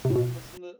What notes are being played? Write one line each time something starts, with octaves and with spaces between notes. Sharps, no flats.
C3
A2
B2